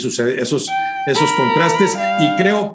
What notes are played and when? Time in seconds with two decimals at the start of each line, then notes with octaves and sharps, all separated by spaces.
0.68 G5
1.14 A#4 B5
1.97 G3 F5